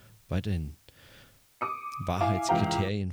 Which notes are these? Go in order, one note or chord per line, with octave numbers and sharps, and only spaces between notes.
D6 D#6 C#7
E4 E5 F5 G#5 D6
C#2 E3 E4 F5 G5 A#5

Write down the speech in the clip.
weiterhin Wahrheitskriterien